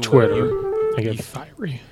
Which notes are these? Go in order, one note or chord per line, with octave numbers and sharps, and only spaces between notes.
A#4
A4
G4
G4
A4